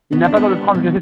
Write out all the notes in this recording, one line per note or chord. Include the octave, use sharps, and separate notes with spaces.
B2 B3
D4
B3
G3
B2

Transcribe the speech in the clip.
il n'a pas le droit de transgresser